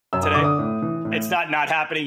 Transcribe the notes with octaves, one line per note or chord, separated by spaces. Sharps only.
F#2 E6
D#6
D3 D6
D#6
A2
E3
A2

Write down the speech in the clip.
today. It's not not happening.